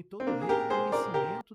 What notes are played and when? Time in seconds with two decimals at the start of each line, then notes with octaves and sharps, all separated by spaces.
0.20 C4
0.27 A#3 D4
0.41 G#4
0.49 G4 A#4
0.70 G#4 C5
0.92 A#4 D5
1.14 G4 A#4